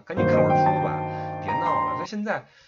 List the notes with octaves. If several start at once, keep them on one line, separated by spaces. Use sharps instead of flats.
G2 D#3 F#3 A#3 C5
D#5
G5
A5
A#5
C6